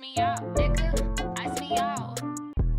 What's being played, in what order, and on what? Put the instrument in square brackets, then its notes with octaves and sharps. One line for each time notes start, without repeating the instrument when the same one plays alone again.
[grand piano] A2 [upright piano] F5
[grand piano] F3
[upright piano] D5
[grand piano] A2
[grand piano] A3 [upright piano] C#5
[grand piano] F3 [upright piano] F#5
[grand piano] C#4 [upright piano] F#5
[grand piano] G#3 [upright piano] F5
[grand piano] B2
D4